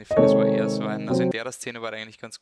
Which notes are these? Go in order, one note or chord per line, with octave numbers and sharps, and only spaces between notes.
D#5
C3 D#3 G#3 C4 A4 C#5
C3 F#3 C4